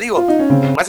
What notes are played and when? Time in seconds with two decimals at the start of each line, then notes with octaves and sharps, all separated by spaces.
0.17 F4
0.28 D#4
0.39 C#4
0.49 C#3 C4